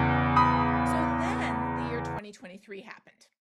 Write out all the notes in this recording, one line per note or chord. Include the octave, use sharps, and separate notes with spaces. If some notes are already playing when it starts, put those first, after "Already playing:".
Already playing: E2 C#3 E3
B5 D#6